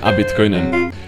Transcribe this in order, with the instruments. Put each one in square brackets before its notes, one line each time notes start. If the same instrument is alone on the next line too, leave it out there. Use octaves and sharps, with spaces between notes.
[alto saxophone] C5
[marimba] F3 [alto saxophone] C5
[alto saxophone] F#3 [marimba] C4 F#4 G#4
[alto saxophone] F4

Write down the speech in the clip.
a Bitcoinem.